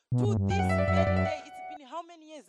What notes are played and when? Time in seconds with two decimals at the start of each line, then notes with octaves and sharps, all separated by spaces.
0.12 B2
0.25 A2
0.37 G2
0.50 F#2 G5
0.59 F#5
0.69 E5
0.78 D5
0.88 F#2 E5
0.97 D5
1.07 F#2 D5
1.16 E5
1.26 F#5